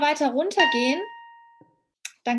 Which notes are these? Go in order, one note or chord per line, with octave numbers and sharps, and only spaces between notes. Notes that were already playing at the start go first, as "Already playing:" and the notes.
A#5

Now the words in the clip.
weiter runtergehen, dann